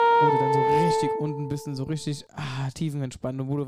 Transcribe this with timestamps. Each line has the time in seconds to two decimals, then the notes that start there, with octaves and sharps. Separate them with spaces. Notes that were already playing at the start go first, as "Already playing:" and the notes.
Already playing: A#4
0.28 A4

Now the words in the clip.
wo du dann so richtig unten bist und so richtig ah, tiefenentspannt und wo du